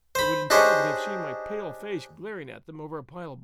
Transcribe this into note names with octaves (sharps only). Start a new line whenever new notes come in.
C5 B5
D4 D#4 G4 G#4 C5 C#5